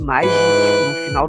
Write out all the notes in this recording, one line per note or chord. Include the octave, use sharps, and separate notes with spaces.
G#2 E3 B4 F#6 D7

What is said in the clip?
mais de no final